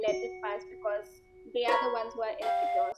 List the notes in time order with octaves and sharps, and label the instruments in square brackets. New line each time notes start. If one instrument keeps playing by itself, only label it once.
[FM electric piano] F#4
[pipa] A#4 B4 C#5
[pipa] G3 [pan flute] F5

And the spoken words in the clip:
let it pass because they are the ones who are insecure.